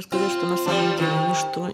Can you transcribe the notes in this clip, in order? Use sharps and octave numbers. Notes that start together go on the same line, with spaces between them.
C4 F4
G3 C4 D4
D#3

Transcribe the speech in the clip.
сказать, что на самом деле ничто